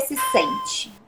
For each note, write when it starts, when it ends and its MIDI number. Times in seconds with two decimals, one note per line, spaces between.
0.17 0.67 84